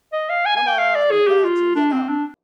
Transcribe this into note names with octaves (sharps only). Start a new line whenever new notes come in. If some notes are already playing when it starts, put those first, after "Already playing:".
D#5
F5
G#5
G#5
G5
F5
D5
G#4
G4
F4
D4
C4
D4